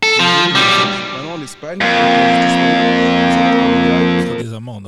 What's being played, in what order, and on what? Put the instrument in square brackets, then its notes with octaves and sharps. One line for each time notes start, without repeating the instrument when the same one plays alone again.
[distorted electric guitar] A4
F3
B1 G3
[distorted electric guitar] F2 [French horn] A#3